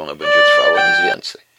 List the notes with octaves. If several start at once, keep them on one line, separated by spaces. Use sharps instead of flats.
D5
G5